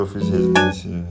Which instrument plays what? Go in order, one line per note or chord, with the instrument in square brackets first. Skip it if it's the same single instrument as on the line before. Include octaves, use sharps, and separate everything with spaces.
[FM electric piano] F3 G#3 B4
[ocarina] F#4
[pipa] D4 G#5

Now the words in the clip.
eu fiz residência